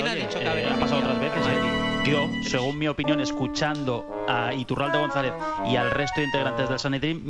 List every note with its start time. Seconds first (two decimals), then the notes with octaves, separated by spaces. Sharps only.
0.19 E2 G#3 B3 D5
0.64 F1 A3 A#3
1.36 D#1 A#2 B4 B5
3.04 D4
4.08 G#2
4.85 E4
5.09 C#4
5.24 E3
5.39 D#4
5.56 G2
5.79 C#5
5.98 F#5
6.12 A#5
6.35 A#2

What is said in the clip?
¿quién ha oye, dicho que ha eh, beneficiado pasado otras veces. ¿eh? Yo, según mi opinión, escuchando a Iturralde González y al resto de integrantes del Sanedrín,